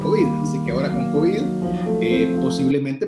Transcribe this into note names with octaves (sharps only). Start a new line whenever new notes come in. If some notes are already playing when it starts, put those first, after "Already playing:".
Already playing: D#3 G3
A#3
D#3
F#3
A#3
D#4
F#3
F3
A3
C4
F3